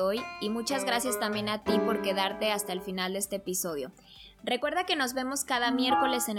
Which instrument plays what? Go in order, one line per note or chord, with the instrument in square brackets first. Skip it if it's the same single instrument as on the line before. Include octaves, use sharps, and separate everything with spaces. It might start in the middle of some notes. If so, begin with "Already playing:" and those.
[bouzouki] F4
G3
G#3
A#2
[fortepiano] G3 G#3 D4 E4
[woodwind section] A#3 C4
[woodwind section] E4 F6 [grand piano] G#5 D6